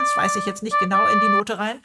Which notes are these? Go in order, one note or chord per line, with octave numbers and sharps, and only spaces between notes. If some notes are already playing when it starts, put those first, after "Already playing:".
Already playing: D5
D5
D5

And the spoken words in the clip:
Das weiß ich jetzt nicht genau in die Note rein.